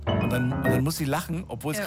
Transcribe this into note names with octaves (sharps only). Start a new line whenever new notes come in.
A#1 G2 D3 A3 F#7
E1 D#7
F#6
F2 C#3
F#2 D#3 G3 E5 A#6